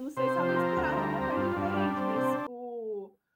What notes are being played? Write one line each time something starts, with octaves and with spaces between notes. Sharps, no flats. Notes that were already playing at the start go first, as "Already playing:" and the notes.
C3 C5
F3
G4
C4 A#4
D2
G3
C4
D4
G2 F4
G2 D4
F4
G3 D4
C4
C3